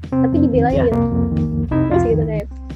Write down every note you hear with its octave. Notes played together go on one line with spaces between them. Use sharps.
C3 C4
F2
D#3
F2
C3 A#3
F2
D#3
F2
C3 D#4
F2 F4
D#3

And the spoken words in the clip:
tapi dibelain Ya. gitu terus gitu kayak